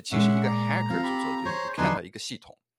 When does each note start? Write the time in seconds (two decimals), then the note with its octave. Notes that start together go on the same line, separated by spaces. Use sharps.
0.12 A#2 G#3 C#4 E5 F#5
0.44 D5 A#5
0.90 C4 F4 A4 F5
1.03 G4 B5
1.45 G#4 C5 C#5
1.78 E2 D3 F#3 D4 D#4 B4 G#5 C6